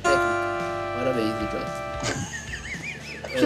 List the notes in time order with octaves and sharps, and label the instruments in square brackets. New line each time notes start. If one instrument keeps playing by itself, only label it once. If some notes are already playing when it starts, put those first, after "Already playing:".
[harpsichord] F4 [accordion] D5 E5 G5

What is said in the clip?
técnica. Parabéns, idiota. Que